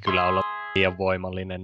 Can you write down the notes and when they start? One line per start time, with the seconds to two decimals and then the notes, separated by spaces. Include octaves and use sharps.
0.07 G#4 E5 C6